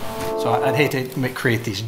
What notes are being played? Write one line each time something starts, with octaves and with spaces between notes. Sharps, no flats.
A3 C4 F5 D6
F4 F5
D3 F3 A4 B4
B2 D4 G5
F#3 A3 C4 D#4
B4 D5 E5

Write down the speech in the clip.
So I'd hate to create these Okay.